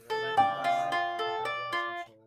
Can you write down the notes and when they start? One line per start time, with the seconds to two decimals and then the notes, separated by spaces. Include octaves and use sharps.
0.10 A4
0.37 D5 G5
0.64 F4
0.92 F4
1.19 A4
1.45 D5
1.73 F4